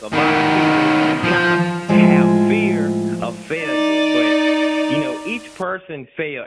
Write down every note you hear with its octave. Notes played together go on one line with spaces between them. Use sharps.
D#3 B3
F3
A2 F3 G#3
D#4 D5